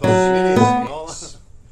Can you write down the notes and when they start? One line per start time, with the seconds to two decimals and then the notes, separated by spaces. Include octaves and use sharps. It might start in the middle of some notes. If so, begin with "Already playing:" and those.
0.04 F#3
0.56 B3